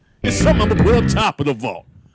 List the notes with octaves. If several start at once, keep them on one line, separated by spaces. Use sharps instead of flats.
G2
A#1
F2
D#2
C2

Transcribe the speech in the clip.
It's something I'm gonna put on top of the vault.